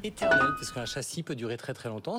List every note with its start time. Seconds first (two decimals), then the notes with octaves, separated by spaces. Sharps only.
0.22 E5
0.31 F#6
0.41 D#6